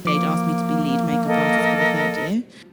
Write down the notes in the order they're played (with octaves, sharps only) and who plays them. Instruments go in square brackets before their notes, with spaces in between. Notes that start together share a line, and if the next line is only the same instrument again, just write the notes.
[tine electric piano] F3 D6 [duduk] A#3
[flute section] A4 A#4 D#5